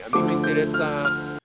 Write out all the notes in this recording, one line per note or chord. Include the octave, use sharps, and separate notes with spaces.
D2 D3 F3 A3 D6
G6
F6
F6